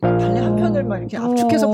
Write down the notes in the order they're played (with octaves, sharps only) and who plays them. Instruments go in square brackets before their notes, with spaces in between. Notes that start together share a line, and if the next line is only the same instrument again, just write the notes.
[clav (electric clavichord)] A#1 F3 F5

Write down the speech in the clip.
발레 한 어. 편을 막 이렇게 압축해서 어.